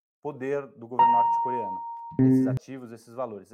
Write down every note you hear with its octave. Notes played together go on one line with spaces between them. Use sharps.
A#5
C3